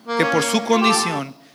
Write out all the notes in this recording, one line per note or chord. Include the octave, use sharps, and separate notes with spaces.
A#3
C#4
A#3
F4
G4
A4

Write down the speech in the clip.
que por su condición,